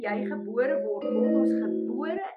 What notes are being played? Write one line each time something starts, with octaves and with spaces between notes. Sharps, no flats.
G#3 F4 G4
C#5
A3 C#4 D#4 B4 C5 D5
E4 D#5 A#6
F#4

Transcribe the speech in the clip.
jy gebore word, word ons gebore